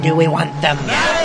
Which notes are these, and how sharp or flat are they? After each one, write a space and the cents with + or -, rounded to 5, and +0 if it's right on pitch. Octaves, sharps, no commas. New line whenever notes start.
D3 +0 G#5 +20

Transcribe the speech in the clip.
do we want them?